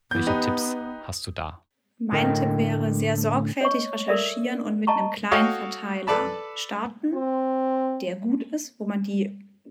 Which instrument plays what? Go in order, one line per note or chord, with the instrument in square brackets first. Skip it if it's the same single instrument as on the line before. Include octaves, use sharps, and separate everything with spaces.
[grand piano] E3 G6 [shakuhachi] B3
[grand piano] D#4 G4 B4
[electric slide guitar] A2 D3 A#4 D#5 G5
[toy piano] C#5 D#5 C#6
A4 A#4 D5 E5
D#5 A5 A#5 C#6
[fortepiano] F#4 A4 C#5 D#5 F5 G5
A4 B4 D5 A5 B5
[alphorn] C4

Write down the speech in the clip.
Welche Tipps hast du da? Mein Tipp wäre, sehr sorgfältig recherchieren und mit einem kleinen Verteiler starten, der gut ist, wo man die